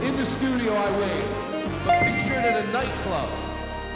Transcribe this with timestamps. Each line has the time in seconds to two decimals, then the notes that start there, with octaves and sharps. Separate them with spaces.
1.89 F5 C7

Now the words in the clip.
In the studio, I wave. But picture it at a nightclub.